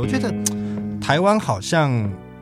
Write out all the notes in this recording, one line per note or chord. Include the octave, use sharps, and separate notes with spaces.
G#2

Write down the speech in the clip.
我觉得台湾好像